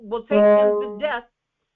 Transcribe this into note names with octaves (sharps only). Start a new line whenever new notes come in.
G#3